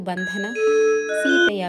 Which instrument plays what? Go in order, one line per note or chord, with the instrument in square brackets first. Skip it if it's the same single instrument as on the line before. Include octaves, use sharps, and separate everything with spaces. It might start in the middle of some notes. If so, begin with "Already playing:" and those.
[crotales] G#6
[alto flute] A4 [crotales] D#7
[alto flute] D#5 [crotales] F#6
[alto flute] F4 [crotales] F#6 G6 G7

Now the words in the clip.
ಬಂಧನ, ಸೀತೆಯ